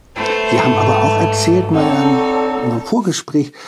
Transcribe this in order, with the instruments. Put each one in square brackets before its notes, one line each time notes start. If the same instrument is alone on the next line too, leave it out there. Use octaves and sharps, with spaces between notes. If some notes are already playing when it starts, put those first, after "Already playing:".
[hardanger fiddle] A3 B3 [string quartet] C5
[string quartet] G#2
[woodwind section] D3 C4 [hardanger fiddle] D#4 [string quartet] A4 C#5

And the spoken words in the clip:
Sie haben aber auch erzählt, mal in einem unserem Vorgespräch,